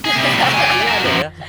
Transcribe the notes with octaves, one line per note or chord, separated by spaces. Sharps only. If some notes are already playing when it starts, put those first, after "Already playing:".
G#4
C3 G3
A2 C3
D5 G#5
F#4 A#4
F#2 F3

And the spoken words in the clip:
Artinya ada ya.